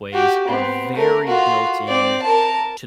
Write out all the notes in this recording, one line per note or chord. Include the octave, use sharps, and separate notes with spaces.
F#4 G4
B3 C4
A3 A#4
F4 F#4
C4 D5
A#4 A5